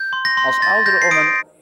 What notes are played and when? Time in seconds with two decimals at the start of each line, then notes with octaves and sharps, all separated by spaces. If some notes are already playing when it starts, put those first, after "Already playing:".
Already playing: G6
0.13 C6
0.25 A#6
0.37 C6
0.62 C6 A6
0.86 G6 A#6
1.02 C7
1.11 D#6 D7